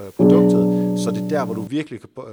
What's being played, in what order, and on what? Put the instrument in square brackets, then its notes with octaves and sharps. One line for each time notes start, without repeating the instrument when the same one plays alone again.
[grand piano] B2 F#3 D4 G#4